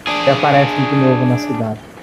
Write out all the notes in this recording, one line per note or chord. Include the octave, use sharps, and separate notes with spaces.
D4 G#4